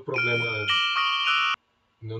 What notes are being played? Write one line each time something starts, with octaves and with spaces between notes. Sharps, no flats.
F6 D7 D#7
D6 A#6 D7 E7 F#7 G7
C#6 D#6 F6 A#6 D7 F#7
D6 E6 F#6 D7 D#7 F7